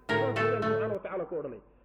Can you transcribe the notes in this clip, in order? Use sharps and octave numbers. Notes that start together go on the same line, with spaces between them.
A2 A#4
A3 A4
A3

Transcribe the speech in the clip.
saasuu ilahay subxaana wa tacala ku odhanaya